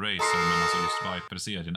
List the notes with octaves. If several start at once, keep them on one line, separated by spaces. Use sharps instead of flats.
F#4 A4 A#4 D#5 A#5 C6 C7